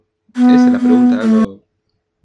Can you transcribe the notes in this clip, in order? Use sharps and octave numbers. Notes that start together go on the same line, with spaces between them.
B3
B3
A3